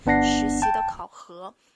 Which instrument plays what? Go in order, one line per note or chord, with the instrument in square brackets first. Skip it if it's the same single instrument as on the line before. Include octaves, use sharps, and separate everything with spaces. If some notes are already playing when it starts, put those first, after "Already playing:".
[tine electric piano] G1 B3 D4 F#5 A#6 C7
G5 A5